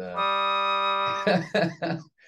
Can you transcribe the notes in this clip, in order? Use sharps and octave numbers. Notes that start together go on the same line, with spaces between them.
G3 D#6